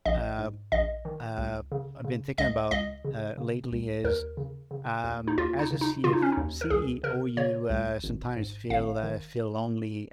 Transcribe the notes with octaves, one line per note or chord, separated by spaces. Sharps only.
A#1 D#5
G#2
A#1 D#5
D#3
C#2
C#3
C#3
C#2 D#5
C#2 D#5
C#3
C#3
C#2
D#2 A#4
C#3
C#3
D#2
D#4
D#2 F4
D#4
C#3
D#4
C#3 F4
D#4
C#4
D#4
D#2
A#4
C#2 G#4
C#3 A#4
C#3 C#5
C#2
G#1
G#2
G#1 F5
D#3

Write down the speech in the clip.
uh, uh, I've been thinking about uh, lately is um, as a CEO, you uh, sometimes feel uh, feel lonely